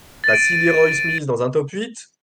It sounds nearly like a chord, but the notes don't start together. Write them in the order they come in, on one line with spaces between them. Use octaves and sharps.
A6 D#7 D7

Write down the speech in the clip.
t'as 6 Leroy Smith dans un top 8.